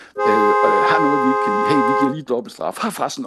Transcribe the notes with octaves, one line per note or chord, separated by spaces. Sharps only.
G#4 C5